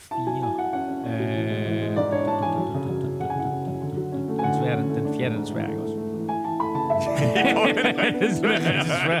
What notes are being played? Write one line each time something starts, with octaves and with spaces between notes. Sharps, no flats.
E4 A5
F#3 G#5
E4 G#5
E4 F#5
C#4 F#5
C#4
C#4
B2
E3
G#3
E3
G#3
G#2 D5
D4 C#5
D4 A5
E3 G#5
F#2
C#3
F#2
C#3
C#3 F#5
G#5
C#3 F#5
C#3
F#2
D3
F#3
C#4
A3
G#5
D3 F#5
A3
C#4
A3
D4
G#2
G#2
E3
A3
A3
A3
E3
E4 G#5
E3 A5
A3 B5
C#3 A5
E4 E5
E4 D5
A3 D5
E3 F#5
B3 A4
D4
B3
D4
B3
E3
B3
B3
C#3
C#3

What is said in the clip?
4. Den svære, den, den fjerde, den er svær, ikke også? det den er rigtig svær.